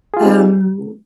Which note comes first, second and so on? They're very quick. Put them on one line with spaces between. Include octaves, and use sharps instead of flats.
G#4 F4 G4 D#4 C4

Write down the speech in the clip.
euh,